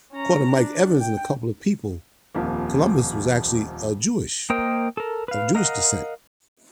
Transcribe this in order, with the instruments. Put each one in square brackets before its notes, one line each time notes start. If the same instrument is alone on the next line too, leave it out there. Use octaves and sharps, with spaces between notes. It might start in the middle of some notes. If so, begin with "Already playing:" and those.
[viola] C#4 A#5
D4
G5
[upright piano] D#1 F2 A#3
[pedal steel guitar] A#3 A#4 C5 D#5 G5
A4 A#4
B4 F5
A#4 D#5 F5 F#5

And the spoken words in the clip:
According to Mike Evans and a couple of people, Columbus was actually uh, Jewish, of Jewish descent.